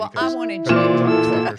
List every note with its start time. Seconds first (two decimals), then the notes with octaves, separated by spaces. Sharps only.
0.17 E4 E5
0.69 A#2 E3 C5 D5 F6 E7
1.07 E4 A4 E6